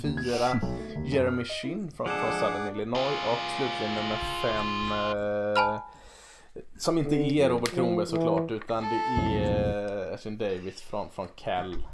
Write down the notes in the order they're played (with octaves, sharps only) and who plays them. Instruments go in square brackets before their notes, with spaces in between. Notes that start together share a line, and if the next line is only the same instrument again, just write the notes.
[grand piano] D#2
G#6
F#5
B6
B1
A3
D#2
F#2
F6
D#5
E4
[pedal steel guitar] F3 G#3 A4 [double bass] D4 [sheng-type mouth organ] G#4 F#5 D6
[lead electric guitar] F4 G#4
[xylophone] G#5 A5 B5 F6
[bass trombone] D3
F2
F3
E3
[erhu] A4
[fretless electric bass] B1 F2 A2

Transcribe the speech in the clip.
fyra Jeremy Shinn från, från Southern Illinois. Och slutligen nummer fem eh, som inte är Robert Kronberg såklart utan det är eh, Ashton Davis från, från Cal.